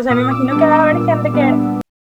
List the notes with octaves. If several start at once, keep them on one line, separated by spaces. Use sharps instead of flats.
A#2 D#6 F6
D6 E6
G3 B3 D4 D6 E6
D6 E6
A#2
G3 B3 D4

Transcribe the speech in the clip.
O sea, me imagino que va a haber gente que